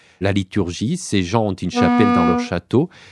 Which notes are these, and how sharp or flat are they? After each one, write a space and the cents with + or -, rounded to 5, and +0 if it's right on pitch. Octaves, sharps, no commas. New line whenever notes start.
B3 -30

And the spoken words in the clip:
la liturgie. Ces gens ont une chapelle dans leur château